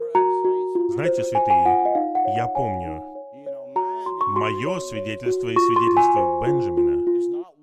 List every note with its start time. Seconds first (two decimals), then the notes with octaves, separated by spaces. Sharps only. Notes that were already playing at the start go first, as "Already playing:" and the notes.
Already playing: A#4
0.15 F#4 A#5
0.45 F#4
0.75 F4
1.05 C5
1.35 C5 G#5
1.50 G#5
1.66 F4 F#5
1.85 D#5
1.95 D#4 F5
2.15 F#5
2.25 C#5
2.36 F#5
2.55 C#5 G#5
2.86 D#4
3.15 C#5
3.46 C#5
3.76 F#4 A#5
4.06 F#4 C6
4.21 C#6
4.36 F#4 C6
4.66 C#5
4.96 C#5
5.26 F#4
5.56 F4 C#6
5.76 C6
5.87 F4
5.97 G#5
6.16 C5
6.47 F4
6.77 F4
7.07 F4